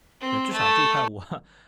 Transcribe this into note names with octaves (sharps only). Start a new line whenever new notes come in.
C4
A3